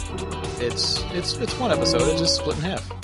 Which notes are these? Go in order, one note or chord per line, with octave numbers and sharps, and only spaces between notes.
C2 G2 D#3 F#3 F#4 E6
D3 E3 C#4 E4 C#5 C6